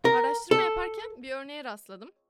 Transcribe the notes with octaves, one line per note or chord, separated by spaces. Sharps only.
A#4
A4